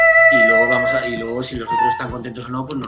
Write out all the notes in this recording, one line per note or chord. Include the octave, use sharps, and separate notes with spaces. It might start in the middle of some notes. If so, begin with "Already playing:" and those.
Already playing: E5
A#5
A5